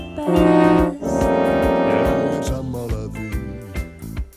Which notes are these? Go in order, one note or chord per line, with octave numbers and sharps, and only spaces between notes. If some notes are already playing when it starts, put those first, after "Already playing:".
F3 D#4 F#4
F2 G3 A3 A#3 C#4 D#4